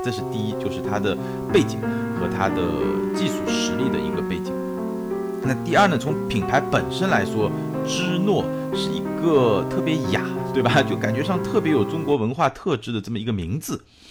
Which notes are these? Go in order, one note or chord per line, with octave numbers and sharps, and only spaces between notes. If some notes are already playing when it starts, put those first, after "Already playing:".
Already playing: F#4
C3
C4
G3
C3
A2
A#3
F#3
D4
G3
D#4
A#3
G3
F#3
C4
A3
G4
A#2
C4
G3
F#4
C3
A3
D#3
C4
D#3
C4
G3
D#4
C3
C4
F#3
C3
A2
C4
G3
G4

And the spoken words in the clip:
这是第一，就是它的背景和它的技术实力的一个背景。那第二呢，从品牌本身来说。芝诺是一个特别雅，对吧？就感觉上特别有中国文化特质的这么一个名字。